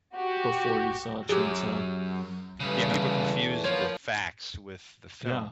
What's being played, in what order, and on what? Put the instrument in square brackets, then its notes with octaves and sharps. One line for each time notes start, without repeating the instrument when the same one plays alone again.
[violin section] F#4 G4
[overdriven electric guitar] F#2 [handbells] G4 G#4
[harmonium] E2 E3 A3 [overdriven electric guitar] C#3 G3
[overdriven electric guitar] F3 [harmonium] A#3 B3 [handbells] C#5 G#6